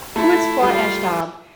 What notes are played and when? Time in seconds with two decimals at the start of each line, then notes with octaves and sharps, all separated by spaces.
0.16 A3 E4
0.61 G3 F4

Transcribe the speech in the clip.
kurz vor er starb,